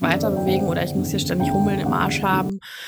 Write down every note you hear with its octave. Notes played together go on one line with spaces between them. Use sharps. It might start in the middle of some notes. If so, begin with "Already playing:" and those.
F#1 E2 D3 E5
D5
C5
G5
F#1 E2 D3 F#5
F#1 E2 D3
F#1 E2 D3 G5
E1 E2 D3 G3 F#5
D3 G3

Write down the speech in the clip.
weiter bewegen oder ich muss hier ständig Hummeln im Arsch haben,